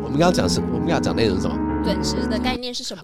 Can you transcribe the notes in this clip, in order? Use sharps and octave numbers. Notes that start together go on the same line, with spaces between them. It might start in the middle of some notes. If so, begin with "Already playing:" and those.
Already playing: D2 D#3 G#3
D3
B3
F2
G#3
D#3
B3
D2
G#3
D3
D#4
D2
F#3
D3
B3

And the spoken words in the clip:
我们刚刚讲是，我们刚刚讲内容是什么？准时的概念是什么？